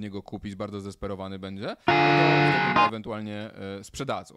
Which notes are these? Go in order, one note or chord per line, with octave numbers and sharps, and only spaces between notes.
D3 F#3 F4 G#4
D#4 F4 G#5